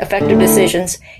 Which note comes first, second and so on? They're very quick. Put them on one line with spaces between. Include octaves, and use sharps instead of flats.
D3 G#3 A3 D#3 E4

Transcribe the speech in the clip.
Effective decisions